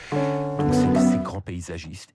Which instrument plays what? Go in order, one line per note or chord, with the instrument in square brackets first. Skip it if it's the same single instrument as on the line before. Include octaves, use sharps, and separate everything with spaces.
[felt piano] D3 C#4
[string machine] F#2 B3 [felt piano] D3
[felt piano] E5